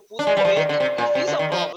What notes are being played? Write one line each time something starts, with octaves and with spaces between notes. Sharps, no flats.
D4
G#3
G3
F3
D#3
D3
C3
A#2
C3
D3
D#3
F3